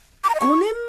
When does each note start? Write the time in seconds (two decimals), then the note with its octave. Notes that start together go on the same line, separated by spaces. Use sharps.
0.24 D6
0.29 A#5
0.35 D#5
0.40 C#6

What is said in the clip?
5年